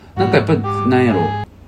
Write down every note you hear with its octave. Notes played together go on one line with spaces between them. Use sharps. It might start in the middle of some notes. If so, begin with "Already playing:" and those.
G#2 F#4
G4
G#4